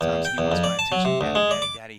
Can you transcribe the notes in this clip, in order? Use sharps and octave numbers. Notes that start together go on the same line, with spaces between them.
E2
G5
E2
F2
D5
A5
F#3
C3
D2
G#3
D5
D6